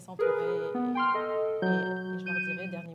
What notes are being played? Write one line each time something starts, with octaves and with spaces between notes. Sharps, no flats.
G#4 A#4 B4
B3
G5 C6 F6
A4 D#5
F#3 G6
G6 D#7